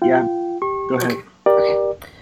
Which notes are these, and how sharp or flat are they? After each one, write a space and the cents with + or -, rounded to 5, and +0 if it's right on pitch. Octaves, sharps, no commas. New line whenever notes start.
F4 -20 G5 -20
G4 +0 C#6 -35
G4 +0 A#4 +25 D5 +15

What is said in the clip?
Yeah, go ahead. Okay.